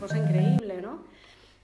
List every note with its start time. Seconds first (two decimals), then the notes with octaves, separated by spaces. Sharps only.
0.10 D#3
0.24 F3
0.38 F#3